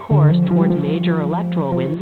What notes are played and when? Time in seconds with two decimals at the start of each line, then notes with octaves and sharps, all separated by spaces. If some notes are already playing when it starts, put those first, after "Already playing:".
0.11 D3
0.31 F3
0.51 F3
0.61 G3
0.70 F3
1.72 F3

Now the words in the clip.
course towards major electoral wins